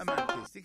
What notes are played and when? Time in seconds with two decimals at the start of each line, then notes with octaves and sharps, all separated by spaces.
0.08 C#4
0.18 C4
0.29 F4